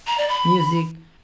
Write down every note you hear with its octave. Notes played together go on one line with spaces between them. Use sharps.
A#5
D5
B5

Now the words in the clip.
Music,